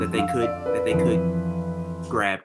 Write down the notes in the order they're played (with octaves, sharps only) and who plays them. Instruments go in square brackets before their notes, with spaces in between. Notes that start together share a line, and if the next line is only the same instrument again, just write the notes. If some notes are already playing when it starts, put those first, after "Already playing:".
Already playing: [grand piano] F2 D3 E6
F5
D5
B4
F2 E3 B4